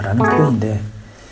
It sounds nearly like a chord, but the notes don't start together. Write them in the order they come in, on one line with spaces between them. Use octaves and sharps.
A3 G#4 F#4 B3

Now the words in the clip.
라는 표현인데